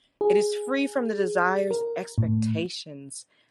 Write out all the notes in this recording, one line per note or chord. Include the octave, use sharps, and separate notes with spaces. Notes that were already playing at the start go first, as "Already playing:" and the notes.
G#4
A#4
A2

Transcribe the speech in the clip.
it is free from the desires, expectations,